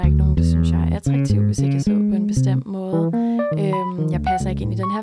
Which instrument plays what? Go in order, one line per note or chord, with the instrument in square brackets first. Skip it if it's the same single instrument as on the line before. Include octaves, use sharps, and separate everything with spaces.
[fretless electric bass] D2
E2
C#3
G#2
C#3
G#3
C3
[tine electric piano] E3
A#3
D5
D#3
B5
D#3
D2
F#5
C#2
A2
C#6